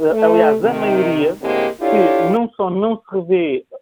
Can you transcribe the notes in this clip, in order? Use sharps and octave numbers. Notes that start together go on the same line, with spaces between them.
A3
C3 D#3
A2 D3 G#3 A#3 C4 G4
D4 E4 F4 G4 A4 C#5